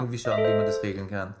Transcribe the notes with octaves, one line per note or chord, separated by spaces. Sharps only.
D#5
E5
A4
C5